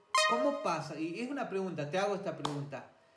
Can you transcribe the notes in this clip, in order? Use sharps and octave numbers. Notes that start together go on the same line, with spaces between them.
D#5 C6